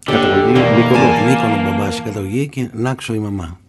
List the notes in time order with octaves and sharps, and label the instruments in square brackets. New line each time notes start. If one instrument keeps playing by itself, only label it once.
[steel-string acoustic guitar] D#2 G4 [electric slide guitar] D3
[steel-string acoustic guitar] E2 B2 D#3 [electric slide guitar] A#3
[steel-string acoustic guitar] E3 G#5 A5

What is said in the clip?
Καταγωγή Μύκονος. Ε, Μύκονο μπαμπάς καταγωγή και Νάξο η μαμά.